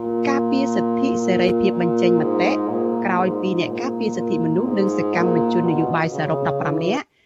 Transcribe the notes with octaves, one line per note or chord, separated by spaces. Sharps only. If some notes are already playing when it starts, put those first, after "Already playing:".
Already playing: A#2
A#2
A#2
G#2
A#2
G#2
A#2
A#2
G#2
A#2
B2
C#3
E3